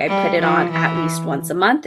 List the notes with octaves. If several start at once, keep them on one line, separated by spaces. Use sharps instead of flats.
G3
F3
E3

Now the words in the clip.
I put it on at least once a month.